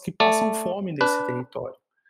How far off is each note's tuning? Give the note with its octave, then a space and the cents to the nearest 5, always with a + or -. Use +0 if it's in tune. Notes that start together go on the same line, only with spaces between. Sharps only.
A3 +0 D5 +0
D4 -20 B4 +5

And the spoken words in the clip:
que passam fome nesse território.